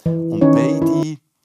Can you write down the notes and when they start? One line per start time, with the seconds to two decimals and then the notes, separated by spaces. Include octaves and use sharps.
0.06 E3
0.41 D#3 C#4 D#4 C#5
0.82 E4